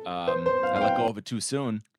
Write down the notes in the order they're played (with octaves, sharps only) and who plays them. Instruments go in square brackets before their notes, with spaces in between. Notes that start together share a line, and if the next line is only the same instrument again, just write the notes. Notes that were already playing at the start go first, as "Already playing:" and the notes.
Already playing: [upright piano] A4
C5
C5
F5
F5
G5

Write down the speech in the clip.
Um, I let go of it too soon.